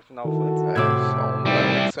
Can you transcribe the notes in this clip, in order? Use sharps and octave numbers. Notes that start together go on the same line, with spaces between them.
D#3 E4 F#4 A4
A2 C3 D6 E6 G#6
D2 D#3 G3 C4 E4